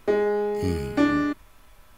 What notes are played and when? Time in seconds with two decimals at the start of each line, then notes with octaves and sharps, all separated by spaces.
0.08 G#3
0.97 D4